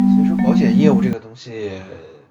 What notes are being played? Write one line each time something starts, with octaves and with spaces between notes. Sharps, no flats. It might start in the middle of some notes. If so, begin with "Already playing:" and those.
Already playing: G3 B3
F#3 A#3
G3